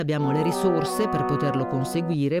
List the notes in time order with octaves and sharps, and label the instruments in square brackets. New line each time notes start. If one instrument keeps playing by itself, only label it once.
[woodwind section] B2 F#3 B3 [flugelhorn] A4
[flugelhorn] G4
[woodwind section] B2 F#3 B3 [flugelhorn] F#4
[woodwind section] B2 F#3 B3 [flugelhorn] F4